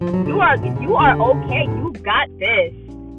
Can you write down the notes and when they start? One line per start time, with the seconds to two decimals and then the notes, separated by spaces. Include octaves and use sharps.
0.01 F3
0.14 F#3
0.26 D3
0.38 C#3
0.50 A2
0.63 B2
0.76 C#3
0.88 F3
0.99 D3
1.25 C#3
1.49 B2
1.65 A2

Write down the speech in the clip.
You are you are okay. You got this.